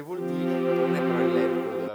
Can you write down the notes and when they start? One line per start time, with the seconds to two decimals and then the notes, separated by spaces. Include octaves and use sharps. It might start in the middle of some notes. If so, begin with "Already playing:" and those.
0.15 F3 C4 G4